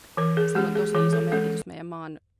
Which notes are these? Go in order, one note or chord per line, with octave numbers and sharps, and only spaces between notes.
E3 A#4
G#4
G#3 C#4 G4
G#4
E3 G#4
A4
G#3 C#4 A4